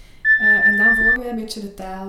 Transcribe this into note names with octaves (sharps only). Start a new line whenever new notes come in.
A6